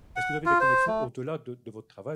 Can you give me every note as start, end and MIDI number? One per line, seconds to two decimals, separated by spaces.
0.16 0.37 78
0.46 0.58 65
0.61 0.86 72
0.88 1.04 57